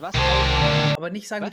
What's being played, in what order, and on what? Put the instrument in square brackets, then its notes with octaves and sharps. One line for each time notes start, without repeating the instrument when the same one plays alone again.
[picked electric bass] C2 [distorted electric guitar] F#2 G#3 [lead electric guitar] D#3 C6 [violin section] C5 A5 D6
[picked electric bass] D3 A3 B3 [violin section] D4